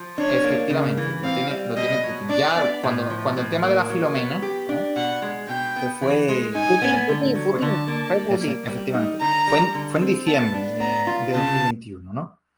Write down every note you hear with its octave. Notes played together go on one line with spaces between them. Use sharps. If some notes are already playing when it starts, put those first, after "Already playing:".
Already playing: F3
D4 C#5
A#3
C#3
E3
C4 F5
G3
B2 D#5
F#3
D4 D5
B3
A2
F3
A2
A#3
F#3
B3
G4
D4
B2 F#5
G#3
B2 G5
B3
E3
G#3
D#4 G#5
B3
D3
F#3
D3 A5
A#3
G3
A#3
G3
D#4
D3 A#5
G3
D3
C4
B3 A5
D4
B3 A#5
F4
C#3 A5